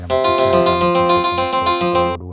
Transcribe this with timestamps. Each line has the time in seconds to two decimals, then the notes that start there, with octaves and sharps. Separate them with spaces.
0.10 C3
0.24 F4
0.38 C3
0.53 F3
0.66 F4
0.81 F3
0.95 C4
1.09 F4
1.24 F4
1.38 C4
1.53 C4
1.66 F4
1.81 F3
1.95 C4